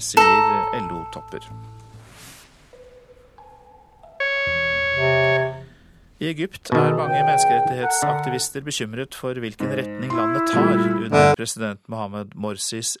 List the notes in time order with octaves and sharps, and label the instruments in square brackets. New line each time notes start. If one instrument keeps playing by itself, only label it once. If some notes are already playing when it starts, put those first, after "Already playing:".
[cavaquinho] A4 A#5
[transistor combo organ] C#5
[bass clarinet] C3
[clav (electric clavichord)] B2 D#3 [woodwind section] D#4 G#4 A4
[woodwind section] C#2 G5
A4 A#4 F#5
[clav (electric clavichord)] D3
[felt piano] G#2
[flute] E4 [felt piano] C6
[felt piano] A#2 G3 A3
[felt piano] G1 [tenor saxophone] D3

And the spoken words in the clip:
sier LO-topper. I Egypt er mange menneskerettighetsaktivister bekymret for hvilken retning landet tar under president Mohammed Morsis